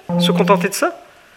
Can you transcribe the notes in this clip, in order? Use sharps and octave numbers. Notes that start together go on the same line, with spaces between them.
F3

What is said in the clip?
se contenter de ça?